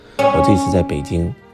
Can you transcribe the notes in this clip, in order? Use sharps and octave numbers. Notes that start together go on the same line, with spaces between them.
C#4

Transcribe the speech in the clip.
我这次在北京。